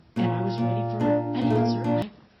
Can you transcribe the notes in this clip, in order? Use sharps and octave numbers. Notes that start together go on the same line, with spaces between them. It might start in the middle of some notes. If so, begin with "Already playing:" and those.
A#2 C#4
A#2
A#2 D4
A#2
A3
A#3
A#2 D4